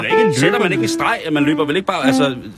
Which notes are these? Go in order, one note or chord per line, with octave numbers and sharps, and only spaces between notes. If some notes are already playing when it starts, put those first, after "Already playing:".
A4
G#4
E4
D4
C4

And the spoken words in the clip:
Det er ikke Sætter man ikke en streg, at man løber vel ikke bare... Altså,